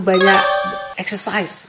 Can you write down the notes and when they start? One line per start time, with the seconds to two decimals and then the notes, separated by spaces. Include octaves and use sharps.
0.14 D#6
0.21 C#5
0.27 G5
0.34 D5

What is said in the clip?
banyak exercise,